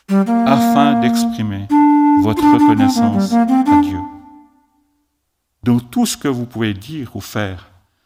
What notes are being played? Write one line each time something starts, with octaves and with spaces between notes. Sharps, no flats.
G3
A#3
D4
F4
D4
D4
C4
A#3
G3
A#3
C4
D4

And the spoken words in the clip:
afin d'exprimer votre reconnaissance à Dieu. Dans tout ce que vous pouvez dire ou faire,